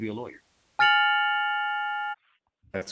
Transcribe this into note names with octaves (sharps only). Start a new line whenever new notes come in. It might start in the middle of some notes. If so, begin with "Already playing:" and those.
G#5 F6 A6 C#7 F7 F#7